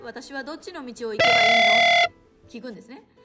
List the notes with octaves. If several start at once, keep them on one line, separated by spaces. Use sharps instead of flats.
E5 F5